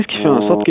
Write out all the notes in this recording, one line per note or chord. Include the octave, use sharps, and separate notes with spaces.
G#2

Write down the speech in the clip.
ce qui fait en sorte que